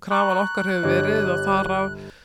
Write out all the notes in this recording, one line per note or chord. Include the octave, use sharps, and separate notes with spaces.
A5 A#5 C#6 F#6
G1 G4 C#5 D#5